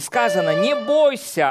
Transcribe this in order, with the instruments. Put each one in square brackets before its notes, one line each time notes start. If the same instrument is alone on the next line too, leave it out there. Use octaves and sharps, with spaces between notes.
[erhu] D5